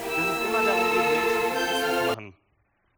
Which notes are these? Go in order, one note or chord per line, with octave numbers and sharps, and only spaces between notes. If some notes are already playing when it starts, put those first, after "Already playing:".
Already playing: A#3 E4 G4
E6
A#3 F4 A4
C4 F4 A4 G6
F6